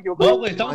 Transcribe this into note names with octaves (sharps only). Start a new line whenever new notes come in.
F#4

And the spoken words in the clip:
equivoco. No, güey, estamos